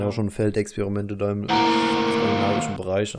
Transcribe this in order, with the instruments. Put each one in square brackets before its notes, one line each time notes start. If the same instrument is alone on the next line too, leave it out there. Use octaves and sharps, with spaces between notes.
[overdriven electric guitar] D2 A#3 [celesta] E4 F#5 A#5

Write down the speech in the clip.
ja Ja. auch schon Feldexperimente da im äh, skandinavischen Bereich,